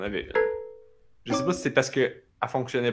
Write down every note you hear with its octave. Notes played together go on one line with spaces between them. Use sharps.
A4 B4 A#5 G#6 C7
C4 D#4 C#5 D6